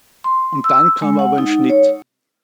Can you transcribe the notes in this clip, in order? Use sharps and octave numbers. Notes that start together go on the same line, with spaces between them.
C6
E6
G#3
F#5
D#4
C#5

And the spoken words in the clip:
Und dann kam aber ein Schnitt.